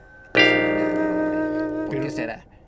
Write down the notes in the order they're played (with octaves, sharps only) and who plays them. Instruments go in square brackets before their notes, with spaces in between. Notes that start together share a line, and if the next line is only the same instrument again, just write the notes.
[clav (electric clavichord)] A#1 G4 F5 [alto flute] D#4